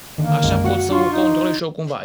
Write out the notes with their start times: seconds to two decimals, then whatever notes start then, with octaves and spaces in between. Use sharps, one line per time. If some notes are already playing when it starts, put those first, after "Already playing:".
0.18 D3 D#3 A#3
0.43 B1 F#2 G#3
0.64 F#4 F#5
0.90 D4 F4 C6 C#6
1.12 D#4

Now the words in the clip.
Așa pot să o controlez și eu cumva.